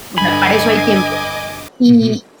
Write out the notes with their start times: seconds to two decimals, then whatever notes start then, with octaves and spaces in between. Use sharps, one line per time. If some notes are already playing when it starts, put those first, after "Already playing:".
0.18 G2 D3 D#5 G#5 B5 D6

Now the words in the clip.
o sea, para eso hay tiempo. Y